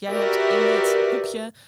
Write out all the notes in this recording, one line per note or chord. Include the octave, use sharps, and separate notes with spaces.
F#4 G4 A#4 B4 D5 E5